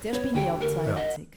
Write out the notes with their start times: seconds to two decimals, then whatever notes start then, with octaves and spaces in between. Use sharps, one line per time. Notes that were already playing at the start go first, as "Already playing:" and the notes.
0.13 B3 C#5
0.34 D2 G4 G5
0.60 A#4
0.96 D#5 F#5 B6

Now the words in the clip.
Zuerst bin ich ja zwei Ja. Jahre zurück.